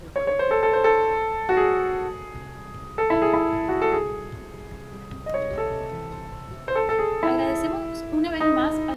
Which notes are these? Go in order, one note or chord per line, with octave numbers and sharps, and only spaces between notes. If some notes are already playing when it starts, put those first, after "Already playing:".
C#5
C#5
C5
A4
A4
C5
A4
F#4
G#4
A4
E4
G#4
E4
F#4
A4
G#4
D#5
C#5
A4
C5
A4
A4
G#4
E4
D#4